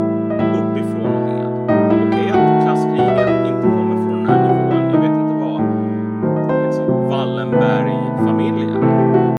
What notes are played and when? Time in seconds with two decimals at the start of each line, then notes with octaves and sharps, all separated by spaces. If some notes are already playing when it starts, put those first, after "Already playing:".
Already playing: A2 E3 G3 E4 E5
0.30 D#5
0.39 A2 E3 G3 E4 E5
1.04 B2 A3
1.68 A2 G3 D#4 D#5
1.90 E4 E5
2.12 G4 G5
2.34 D#3 A3 F#4 F#5
2.98 B2 G3 F#5
3.08 E5
3.18 D#5
3.27 E4 E5
3.63 A2 F#3 A3
4.28 C3 E3 G3 F#4 F#5
4.49 F#4 F#5
4.71 E4 E5
4.93 D#3 A3 D#4 D#5
5.58 A2 G3
6.22 D#3 F#3 A3 C5
6.36 D#5
6.49 C4 C5
6.88 C3 F#3 A3
7.52 C3 D#3 A3 B3 B4
8.18 A2 E3 A3
8.74 G4
8.81 C3 E3 A3 A4
8.98 G4
9.14 F#4